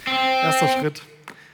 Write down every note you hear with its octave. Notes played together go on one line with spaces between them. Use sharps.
C4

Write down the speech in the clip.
Erster Schritt,